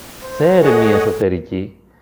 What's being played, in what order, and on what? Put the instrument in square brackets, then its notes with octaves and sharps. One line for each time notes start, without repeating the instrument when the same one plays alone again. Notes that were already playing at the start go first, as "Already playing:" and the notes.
[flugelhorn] C5
[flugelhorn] G#4 [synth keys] A4 [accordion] C#5 D#5 F#5